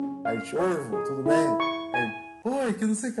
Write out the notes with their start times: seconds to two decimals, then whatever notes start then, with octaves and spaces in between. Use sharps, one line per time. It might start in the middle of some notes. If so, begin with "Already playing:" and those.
Already playing: C#4
0.25 F5
0.59 C#5
0.92 G#4
1.26 E4
1.60 C#6
1.94 G#5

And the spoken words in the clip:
Aí a gente, oi, avô, tudo bem? Aí oi, que não sei o que.